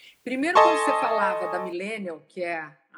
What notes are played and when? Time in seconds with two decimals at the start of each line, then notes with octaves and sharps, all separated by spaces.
0.55 A4 D#5 G#5 A5 C6 C#6